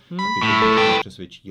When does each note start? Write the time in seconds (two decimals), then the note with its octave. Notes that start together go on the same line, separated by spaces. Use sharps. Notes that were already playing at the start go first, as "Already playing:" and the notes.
0.19 B5
0.43 A2
0.62 A4
0.77 B4 G5